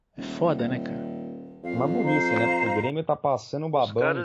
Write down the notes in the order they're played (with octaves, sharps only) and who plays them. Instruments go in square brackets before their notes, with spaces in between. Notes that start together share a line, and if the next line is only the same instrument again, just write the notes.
[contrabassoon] D#1
[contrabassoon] F2 [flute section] F5
[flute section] C5 F5 A#5